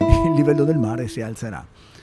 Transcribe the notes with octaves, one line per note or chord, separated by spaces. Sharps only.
E4